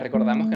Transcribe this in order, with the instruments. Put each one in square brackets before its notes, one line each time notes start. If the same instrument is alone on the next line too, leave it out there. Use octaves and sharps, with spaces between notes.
[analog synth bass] A3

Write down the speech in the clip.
recordamos que